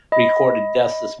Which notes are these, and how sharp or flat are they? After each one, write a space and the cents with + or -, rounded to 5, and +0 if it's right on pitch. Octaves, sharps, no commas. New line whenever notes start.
D#5 +20 B5 +0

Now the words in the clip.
recorded deaths this